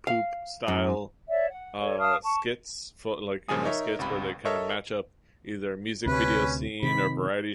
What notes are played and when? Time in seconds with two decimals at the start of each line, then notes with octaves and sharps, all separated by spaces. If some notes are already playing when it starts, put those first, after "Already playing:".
0.07 F5
0.68 F#2
1.29 C#5 D5 E5
1.49 F#5
1.80 A4 C#5
1.99 F5 A5 D#6 F6
2.23 A5 C#6
3.48 A#2 C#3 F3 G#3 G#5 D#6
3.65 D#4 A#4 C#5 E5
3.99 G1 C#2 C3 B5
4.45 A4 A#4 C#5 D#5 E5 C#6
6.06 D2 C3 C#4 B4
6.83 C3 D#3 B5